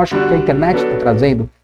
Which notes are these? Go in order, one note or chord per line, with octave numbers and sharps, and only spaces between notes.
D3 G3 D4 F#4
F#3 B3 D4 A4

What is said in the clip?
acho que o que a internet está trazendo